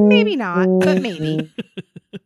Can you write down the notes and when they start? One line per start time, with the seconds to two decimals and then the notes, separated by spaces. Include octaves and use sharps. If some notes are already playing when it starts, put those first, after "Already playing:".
Already playing: G#3
0.55 F#3
1.18 D#3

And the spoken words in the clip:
Maybe not, but maybe.